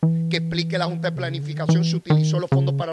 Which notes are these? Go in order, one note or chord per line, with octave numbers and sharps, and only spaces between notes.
E3
C3
C#3
D3
D#3
E3
D#3
C#3